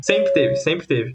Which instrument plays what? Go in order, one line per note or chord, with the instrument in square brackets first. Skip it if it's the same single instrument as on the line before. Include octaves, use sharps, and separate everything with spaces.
[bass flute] C#5